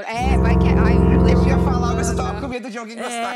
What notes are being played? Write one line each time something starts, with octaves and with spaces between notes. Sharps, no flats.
C2 F2